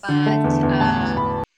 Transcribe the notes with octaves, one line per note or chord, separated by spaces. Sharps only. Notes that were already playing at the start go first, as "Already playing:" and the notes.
D3
A3
E2
E2
A1 A5
A1
A1 B5